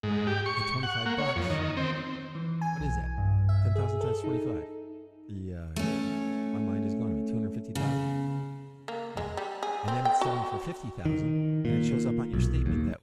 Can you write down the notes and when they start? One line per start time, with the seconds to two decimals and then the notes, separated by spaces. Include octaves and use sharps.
0.03 G#2
0.27 G4
0.46 C#6
0.83 F#5
1.06 A#3
1.18 C#5
1.36 F2
1.50 D#3
1.77 C4
2.35 E3
2.61 G#5
2.80 B1
3.18 G2
3.49 E5
3.75 G#4
4.01 A4
4.24 D#4
5.76 A3 C#4
7.75 C#3
8.88 A#3
9.17 G#3
9.37 G3
9.63 G#4
9.88 C4
10.05 G5
10.21 F#4
11.05 D#3
11.65 A#2
12.33 B1
12.66 D#2